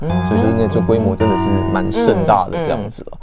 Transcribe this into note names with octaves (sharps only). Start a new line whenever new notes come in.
F#2 G#5
F#2 E4 A#5